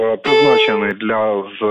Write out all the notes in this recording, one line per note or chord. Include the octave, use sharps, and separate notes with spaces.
A4